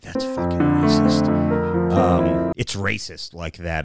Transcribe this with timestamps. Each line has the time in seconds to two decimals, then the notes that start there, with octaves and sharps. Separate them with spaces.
0.15 C4
0.37 F2
0.60 D3
0.83 A3
1.05 C4
1.28 F2
1.51 A#4
1.74 F3
1.96 C4
2.19 E4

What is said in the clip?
That's fucking racist. Um, it's racist, like that.